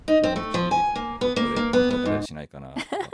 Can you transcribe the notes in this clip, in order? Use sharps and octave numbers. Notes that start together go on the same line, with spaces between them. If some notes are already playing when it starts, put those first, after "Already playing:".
D#4
C4
A3
F3
G#5
A#3
B3
A#3
A#3
B3
B3
G#2